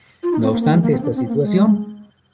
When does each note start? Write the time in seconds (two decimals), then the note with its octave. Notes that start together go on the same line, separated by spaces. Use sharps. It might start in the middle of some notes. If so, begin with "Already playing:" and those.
0.23 F4
0.32 D#4
0.43 C4
0.52 A#3
0.63 A#3
0.72 G#3
0.82 A#3
0.91 C4
1.02 D4
1.15 C4
1.28 A#3
1.42 G#3